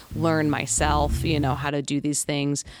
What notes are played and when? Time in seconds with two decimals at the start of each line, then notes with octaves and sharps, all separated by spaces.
0.11 A2
0.78 D1 E2
1.09 E2 C3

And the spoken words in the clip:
learn myself, you know, how to do these things,